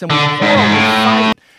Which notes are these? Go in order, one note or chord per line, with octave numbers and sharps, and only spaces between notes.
D3
G#2
G#2
A2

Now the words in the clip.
And we quarrel and we fight